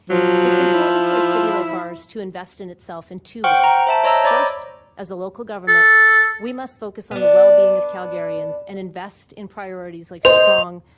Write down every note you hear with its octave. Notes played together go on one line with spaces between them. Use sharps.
F3 F#3
E4
C5 F#5 G5 C#6 F6
C5 A#5
C5 E5 A5
C5 C#5 D#5 A#5 E6
C#5 D5 B5 D6
A4
B3 D4
C5 D#5 F7